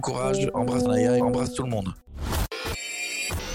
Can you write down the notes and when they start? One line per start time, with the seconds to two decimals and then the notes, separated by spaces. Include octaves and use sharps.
0.22 G3
0.55 B3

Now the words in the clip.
courage. Embrasse Naya et embrasse tout le monde.